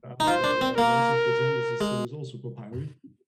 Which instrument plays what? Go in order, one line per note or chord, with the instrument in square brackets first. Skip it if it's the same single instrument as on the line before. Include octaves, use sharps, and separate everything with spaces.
[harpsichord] D#4
[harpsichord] F4 [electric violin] C5
[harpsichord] D4
C4
[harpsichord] A#3 [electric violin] A#4
[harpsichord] G#3